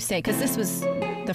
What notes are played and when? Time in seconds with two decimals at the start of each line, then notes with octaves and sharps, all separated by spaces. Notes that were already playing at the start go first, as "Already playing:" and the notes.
Already playing: A#2
0.28 C#3 F3 A3 C4 E4
0.82 C#5
1.02 G#4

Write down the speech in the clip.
say because this was the